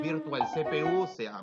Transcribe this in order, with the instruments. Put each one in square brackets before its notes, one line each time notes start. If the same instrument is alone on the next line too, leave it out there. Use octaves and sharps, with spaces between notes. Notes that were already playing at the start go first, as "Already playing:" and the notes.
Already playing: [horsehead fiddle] D#4
[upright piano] G5
F#5
[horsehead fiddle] F#4 [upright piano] D#5
[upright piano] F#5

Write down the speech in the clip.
virtual CPU, sea